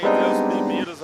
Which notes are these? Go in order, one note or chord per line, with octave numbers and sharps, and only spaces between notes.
G3 G#3 B3 C4 D4 D#4